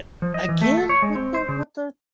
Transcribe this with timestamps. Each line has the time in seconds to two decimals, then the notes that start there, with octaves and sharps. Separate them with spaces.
0.22 F3
0.34 D#5
0.49 E3
0.61 A3
0.77 A4
0.89 C#5
1.02 G#3
1.15 C4
1.34 C5
1.49 C#3